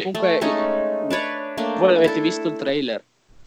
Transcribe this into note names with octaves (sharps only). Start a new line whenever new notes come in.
A3
G#3 A3 C#4 D#4
D4 B4 C#5 D5
A3 A#3 D4
E4 A4